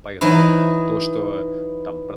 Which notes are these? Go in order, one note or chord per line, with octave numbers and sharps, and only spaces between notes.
E3 F#3 D#4 E4